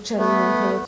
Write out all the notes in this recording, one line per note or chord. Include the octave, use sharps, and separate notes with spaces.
A3 B3